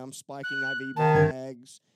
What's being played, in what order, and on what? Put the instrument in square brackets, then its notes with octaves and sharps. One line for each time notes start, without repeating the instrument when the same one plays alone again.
[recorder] F#6
[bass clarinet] D#3 [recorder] A5
[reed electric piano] G2 D3 A#4 [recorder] G#6